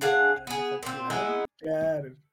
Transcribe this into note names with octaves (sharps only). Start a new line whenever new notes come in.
D4 G#4 F5 F#5
B3 G#4
A#2 C4
G#3 B3 D#4 E4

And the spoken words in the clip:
nuevo, de facciones. Ah, claro.